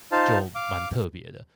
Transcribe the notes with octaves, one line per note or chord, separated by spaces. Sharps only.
D#4 F4 C5 F5 A5
F5 D6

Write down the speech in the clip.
就蛮特别的。